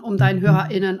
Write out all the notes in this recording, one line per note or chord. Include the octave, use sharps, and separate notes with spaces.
C3
D#3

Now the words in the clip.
um deinen HörerInnen